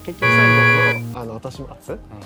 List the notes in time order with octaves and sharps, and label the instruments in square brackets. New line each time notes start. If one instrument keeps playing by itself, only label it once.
[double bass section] A#2 [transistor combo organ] G#4 B4 [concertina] C#5 [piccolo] D7